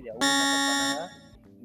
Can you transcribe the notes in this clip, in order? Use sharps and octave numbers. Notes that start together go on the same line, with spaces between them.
C#4 A6 A#6